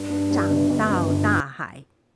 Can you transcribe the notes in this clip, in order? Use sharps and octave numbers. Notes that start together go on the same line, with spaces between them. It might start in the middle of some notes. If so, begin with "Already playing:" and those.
Already playing: G2
G2
G2
G1
G1
G1
G1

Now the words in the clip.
长到大海，